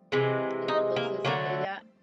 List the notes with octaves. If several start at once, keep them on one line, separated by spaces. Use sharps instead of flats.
C3 E3 G#3
D#4
A#3
D3 F#3 A3 A#3